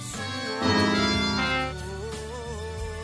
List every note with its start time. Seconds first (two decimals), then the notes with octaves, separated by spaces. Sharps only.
0.18 C4 C#5
0.61 F2 G#2 E4 D#5
0.94 F5
1.38 C4 C7